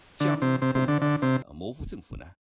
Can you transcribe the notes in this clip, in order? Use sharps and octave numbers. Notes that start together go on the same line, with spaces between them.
D3
C3
C3
C3
D3
D3
C3